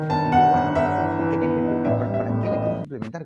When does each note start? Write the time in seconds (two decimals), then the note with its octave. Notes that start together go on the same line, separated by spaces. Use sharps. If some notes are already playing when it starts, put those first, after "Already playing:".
Already playing: D#3
0.10 G1 A5
0.32 G1 F#5
0.53 G1
0.75 G1 E5
0.98 E3
1.19 E3
1.42 B3
1.64 D#4
1.85 A1 E5
2.07 G3
2.14 E5
2.29 A2
2.43 D#5
2.50 A1
2.62 D#5